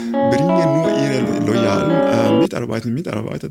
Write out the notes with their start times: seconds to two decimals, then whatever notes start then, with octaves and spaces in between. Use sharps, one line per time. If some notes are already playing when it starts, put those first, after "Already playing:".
Already playing: A#2
0.14 C#4
0.49 E4
0.84 G#3
1.20 G2
1.55 G3
1.90 C#4
2.26 E3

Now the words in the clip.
bringen nur ihre loyalen äh, Mitarbeiter und Mitarbeiter.